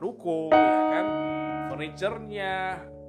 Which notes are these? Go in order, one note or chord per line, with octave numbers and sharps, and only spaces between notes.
D#4 F#5